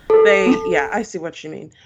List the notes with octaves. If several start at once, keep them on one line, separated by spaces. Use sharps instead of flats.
A4